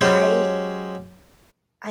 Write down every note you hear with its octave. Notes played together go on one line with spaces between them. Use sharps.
F#3 G#3 C#4 G4 C5